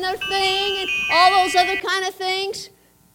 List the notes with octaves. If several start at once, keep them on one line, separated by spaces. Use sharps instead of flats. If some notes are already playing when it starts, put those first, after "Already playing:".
D6 G6 E7 F#7
F7 G7
E7 F#7
D#7 F7
B6 C#7